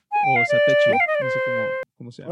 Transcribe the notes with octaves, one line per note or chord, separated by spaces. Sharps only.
G#5
G5
F5
D5
G5
F5
D#5
D5
C5